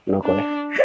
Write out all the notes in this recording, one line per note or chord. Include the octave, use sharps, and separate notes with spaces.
D4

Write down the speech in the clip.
noko ya.